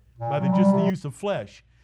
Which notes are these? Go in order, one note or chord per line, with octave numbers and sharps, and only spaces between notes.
A#2
F#3
G3
C3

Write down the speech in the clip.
by the, just the use of flesh.